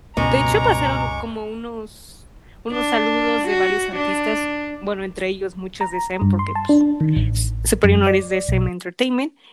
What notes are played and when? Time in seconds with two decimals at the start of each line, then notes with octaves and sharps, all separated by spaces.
0.17 C#2 G2 B2 G#3 C#4 A#5 C#6 D6
2.72 D4
3.48 F#4
3.96 D4
5.81 A#5
6.22 G2
6.39 C6
6.55 A5
6.69 D4
7.01 D#3
7.17 A1
7.84 F#2
8.07 D5
8.49 B1